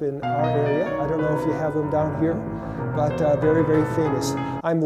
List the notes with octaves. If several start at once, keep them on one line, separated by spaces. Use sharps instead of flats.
B2 F5
B1
D#5
B1
D5
B1
D#3 C#5
C#2
C#2 B4
C3
G#1
D3
F#2
G#1
A2
A1
E3
A1
E1 A#4
E2
E1 C5
E1
A1 B4
G#2
A1 A4
E3
C#3 G#4
F1
G#4